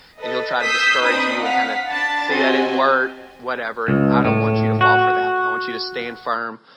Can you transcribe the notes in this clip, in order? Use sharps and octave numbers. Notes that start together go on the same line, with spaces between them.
A4 B4 D#5
D#6 E6 G6 B6 C7
C4 D4 D#4 B4 B5 D#6
F5 F#5 B6
D4 A5 B5 A6
C4 F#4 G4 D#5 G#5
C#2
A2
F#4